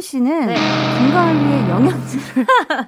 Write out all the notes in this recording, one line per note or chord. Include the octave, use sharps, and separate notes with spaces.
F2 C3 G#3 D#4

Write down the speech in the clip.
씨는 네. 건강을 위해 영양제를